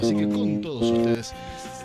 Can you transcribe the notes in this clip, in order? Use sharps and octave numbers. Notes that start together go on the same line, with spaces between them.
A#2
G#2
A#2